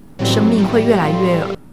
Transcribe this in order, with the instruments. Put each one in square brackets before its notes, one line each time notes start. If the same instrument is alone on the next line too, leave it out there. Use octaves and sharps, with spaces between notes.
[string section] A1 A2 E3 G3 C4 [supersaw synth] F#3
[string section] A1 A2 E3 [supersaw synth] G3
[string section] A2 F#3 A3 C4 F4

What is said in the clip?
生命会越来越。